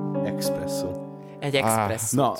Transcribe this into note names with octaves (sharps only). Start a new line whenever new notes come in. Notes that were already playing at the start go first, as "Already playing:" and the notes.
Already playing: D3 G3
C#4
C#4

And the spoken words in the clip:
Espresso. Egy Á, expresszót.